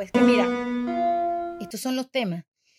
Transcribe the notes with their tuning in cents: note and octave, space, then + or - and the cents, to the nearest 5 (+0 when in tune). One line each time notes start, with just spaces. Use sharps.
B3 -20
F4 -25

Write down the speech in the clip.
Es que mira, estos son los temas